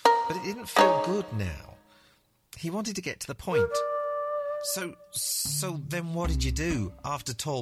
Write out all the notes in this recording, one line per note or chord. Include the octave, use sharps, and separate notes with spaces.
A#4
G#3 D#4 C#5
A#4
D5
D3
C2
D4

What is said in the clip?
But it didn't feel good now. He wanted to get to the point. So, so then what did you do after Tall